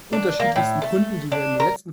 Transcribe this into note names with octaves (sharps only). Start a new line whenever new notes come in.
D4
A#3
A2
A3
D4
A#4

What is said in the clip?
unterschiedlichsten Gründen, die wir in den letzten